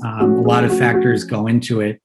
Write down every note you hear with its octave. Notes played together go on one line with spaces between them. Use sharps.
F3 A3 C#4 F#4
G#4
F#4
F#4